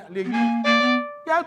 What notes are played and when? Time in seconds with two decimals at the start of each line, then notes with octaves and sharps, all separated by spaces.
0.25 B3
0.33 A#3 G#5
0.65 A#3 D5
0.82 B3